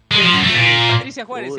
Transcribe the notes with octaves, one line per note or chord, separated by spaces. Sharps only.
G#3
F3
F#2
A3
A#2